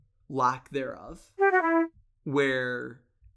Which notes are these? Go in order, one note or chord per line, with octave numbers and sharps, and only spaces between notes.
G4
F#4
E4